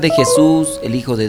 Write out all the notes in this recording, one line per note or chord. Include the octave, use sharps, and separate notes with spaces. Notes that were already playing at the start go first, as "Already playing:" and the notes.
E5
C6
B4
C#5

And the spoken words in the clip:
de Jesús, el Hijo de